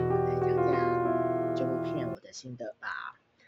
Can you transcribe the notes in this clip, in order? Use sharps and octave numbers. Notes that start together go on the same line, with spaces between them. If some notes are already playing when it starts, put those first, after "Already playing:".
Already playing: E2 B2 F#4
G4
F#4
F4
F4
E4